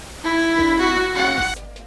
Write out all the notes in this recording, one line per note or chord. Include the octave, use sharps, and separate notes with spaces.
E4
F#4
F#5